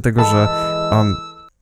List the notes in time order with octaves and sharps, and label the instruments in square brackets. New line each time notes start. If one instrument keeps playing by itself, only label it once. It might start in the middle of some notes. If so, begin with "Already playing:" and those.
[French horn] E3 [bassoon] G#3 [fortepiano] A4 A5 B5 [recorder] E6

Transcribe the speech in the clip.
tego, że um,